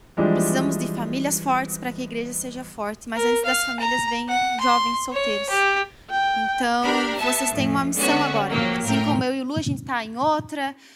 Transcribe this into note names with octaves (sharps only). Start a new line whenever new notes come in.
E3 F3 G3 G#3 D4
A#4
F5
A#5
F#5
C6
C#5
G4
G5
D4 G4 A#4 B5
B3 E5 A5
F2 A2
D3 G#3 B3 C#4 F#4
F3 F#3 A#3 G4
A2 A#4 G5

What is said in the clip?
precisamos de famílias fortes para que a igreja seja forte, mas antes das famílias vem jovens solteiros. Então, vocês têm uma missão agora. Assim como eu e o Lu, a gente está em outra,